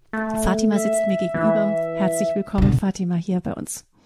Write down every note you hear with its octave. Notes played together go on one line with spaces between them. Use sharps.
A3
E5
E3
B2 D3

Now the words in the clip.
Fatima sitzt mir gegenüber. Herzlich willkommen, Fatima, hier bei uns.